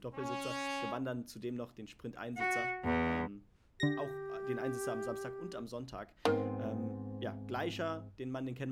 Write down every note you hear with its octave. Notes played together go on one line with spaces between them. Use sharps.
C#4
F#4
E2
D3 G4 A#6
G#2 D#3 B3 C4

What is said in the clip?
Doppelsitzer, gewann dann zudem noch den Sprint-Einsitzer. Ähm, auch äh, den Einsitzer am Samstag und am Sonntag. Ähm, ja, Gleicher, den Mann, den kennen